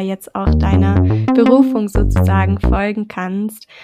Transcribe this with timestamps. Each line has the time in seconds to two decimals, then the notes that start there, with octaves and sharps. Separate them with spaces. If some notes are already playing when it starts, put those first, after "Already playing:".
0.47 D#2
0.73 F#2
0.96 F#2
1.10 A2
1.28 C4
1.46 C4
1.95 G1
2.16 F#2
2.64 B1